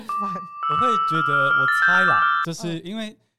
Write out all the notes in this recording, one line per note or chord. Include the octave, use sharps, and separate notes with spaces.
D6
E6
D6
E6
F6
F6
F6
A6
G6
F6
D6
F6